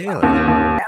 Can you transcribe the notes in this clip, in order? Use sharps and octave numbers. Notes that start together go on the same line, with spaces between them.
D#2
D#2